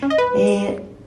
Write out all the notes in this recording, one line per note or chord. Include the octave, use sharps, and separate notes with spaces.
C#4
D#5
B4